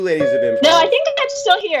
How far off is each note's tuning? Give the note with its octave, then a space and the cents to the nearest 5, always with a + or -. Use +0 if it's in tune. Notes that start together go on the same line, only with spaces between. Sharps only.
C#5 +25